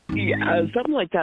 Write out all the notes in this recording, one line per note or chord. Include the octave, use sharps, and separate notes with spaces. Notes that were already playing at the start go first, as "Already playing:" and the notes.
G#1 G#2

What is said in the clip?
Yeah, something like that.